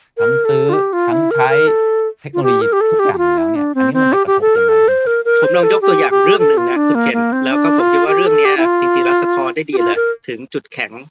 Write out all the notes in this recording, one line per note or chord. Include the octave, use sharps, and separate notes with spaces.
A#4
A4
F4
G4
F4
E4
A#4
A#4
A4
F4
G4
A#4
G4
A4
G4
G4
F4
E4
D4
C4
C4
G4
G4
A4
A#4
A4
C5
A#4
A#4
C5
A4
G4
G4
A4
F4
D4
A#3
A#3
C4
D4
F4
G4
A4
G4
E4
F4
G4
F4
A#4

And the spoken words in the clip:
ทั้งซื้อทั้งใช้เทคโนโลยีทุกอย่างอยู่แล้วเนี่ย อันนี้มันจะกระทบอย่างไรบ้างครับ ผมลองยกตัวอย่างเรื่องหนึ่งนะคุณเคนแล้วก็ผมคิดว่าเรื่องนี้จริงๆแล้วสะท้อนได้ดีเลย ถึงจุดแข็ง